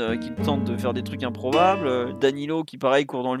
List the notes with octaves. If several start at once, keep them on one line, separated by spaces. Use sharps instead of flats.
A#3 D#4
G2 G#3 A3
E4 D5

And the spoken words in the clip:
euh, qui tente de faire des trucs improbables, euh, Danilo qui pareil court dans le